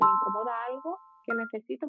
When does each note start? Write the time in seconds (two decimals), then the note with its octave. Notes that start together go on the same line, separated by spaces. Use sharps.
0.01 A5 C6 E6
1.30 F6